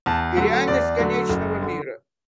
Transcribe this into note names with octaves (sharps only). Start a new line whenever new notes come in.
E2 A5
D3 F#3 A3 F#5
E2 D5
D3 F#3 A3
F#1
D3